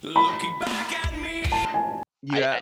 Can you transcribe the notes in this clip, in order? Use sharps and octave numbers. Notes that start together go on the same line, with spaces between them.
B5
A5
G#5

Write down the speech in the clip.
Looking back at me. yeah